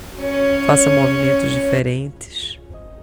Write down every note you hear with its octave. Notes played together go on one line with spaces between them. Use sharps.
C#4 C#5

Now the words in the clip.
faça movimentos diferentes,